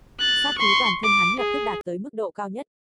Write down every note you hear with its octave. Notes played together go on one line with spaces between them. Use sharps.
F#6 A6
C6 C#6
D6
G#4